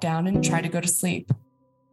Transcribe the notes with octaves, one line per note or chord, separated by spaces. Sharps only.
D#3 F#3 B3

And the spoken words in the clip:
down and tried to go to sleep.